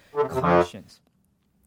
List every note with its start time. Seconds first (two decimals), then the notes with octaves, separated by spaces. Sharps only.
0.15 D3
0.21 C3
0.27 E2
0.33 C3
0.39 F2